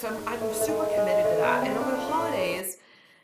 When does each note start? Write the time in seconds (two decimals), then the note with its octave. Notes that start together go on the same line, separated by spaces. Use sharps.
0.13 G#2
0.31 E3
0.41 A3
0.50 G#2
0.61 A3
0.68 D#3 G#3
0.87 G#2
0.97 G#3
1.06 G#2
1.24 D3 A3
1.43 D3 B3
1.61 F2 C4
1.80 F3 D4
1.99 F3
2.08 D4
2.18 A2
2.36 G#2 C#4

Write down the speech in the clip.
So I'm, I'm super committed to that. And over the holidays,